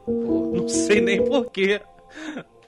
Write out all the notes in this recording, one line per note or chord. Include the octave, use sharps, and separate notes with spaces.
A#3
E4
A#3
E4
A#3
B4